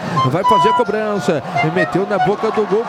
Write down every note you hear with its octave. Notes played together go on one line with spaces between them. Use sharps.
C6
B5
F5
D#5
F#5